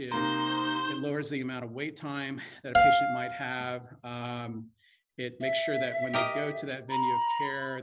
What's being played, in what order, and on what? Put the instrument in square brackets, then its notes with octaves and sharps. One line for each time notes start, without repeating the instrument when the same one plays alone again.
[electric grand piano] C3 A#3 A#5 [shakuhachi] D#4 [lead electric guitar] C5 [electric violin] G6
[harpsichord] F5
[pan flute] E5
[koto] G4 A#4 D#5
[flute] A#5 [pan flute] B5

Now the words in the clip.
is it lowers the amount of wait time that a patient might have. Um, it makes sure that when they go to that venue of care,